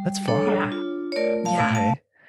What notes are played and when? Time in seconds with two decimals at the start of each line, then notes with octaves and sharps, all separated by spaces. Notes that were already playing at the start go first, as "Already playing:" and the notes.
Already playing: G3
0.28 D4 A4 C#5
0.72 F4
1.12 C#5
1.16 A3 A#4 D5
1.45 F5 A5
1.60 A3
1.75 F5 A5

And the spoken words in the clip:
That's far. yeah, yeah. Okay.